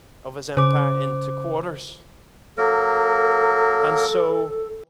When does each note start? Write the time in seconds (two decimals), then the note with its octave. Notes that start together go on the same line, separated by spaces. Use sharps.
0.57 C#3 C5 D6
2.58 F#3 A#3 A4 A#4